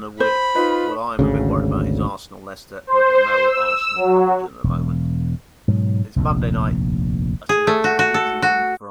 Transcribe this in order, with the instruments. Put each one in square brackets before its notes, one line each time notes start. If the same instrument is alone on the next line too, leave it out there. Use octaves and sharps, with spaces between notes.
[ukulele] C5 [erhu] B5
[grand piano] D#4 B4 [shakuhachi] F4
[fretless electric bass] G#1 D2 C#3
[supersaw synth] C5
E6
F#3
[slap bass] E1
G#2 B2 F#3
F1 A#1 D#2
[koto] G#4
A3
F#4
F#4
A4
F#4